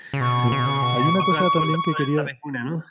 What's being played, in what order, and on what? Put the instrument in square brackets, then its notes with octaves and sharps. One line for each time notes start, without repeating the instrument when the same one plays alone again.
[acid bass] C#3
[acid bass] B2 [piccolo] C#6
[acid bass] C#3
B2
C#3
B2